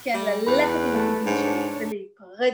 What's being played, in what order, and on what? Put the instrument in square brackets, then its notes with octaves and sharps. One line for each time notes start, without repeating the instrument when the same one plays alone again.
[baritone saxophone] G3
[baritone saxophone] E2 [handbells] B4 B5
[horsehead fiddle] A3
[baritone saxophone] G#2 [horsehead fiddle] D4 C#5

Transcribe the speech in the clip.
כן ללכת עם הכיוון שלי ולהיפרד